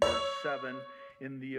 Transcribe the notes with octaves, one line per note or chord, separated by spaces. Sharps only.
C#5 E6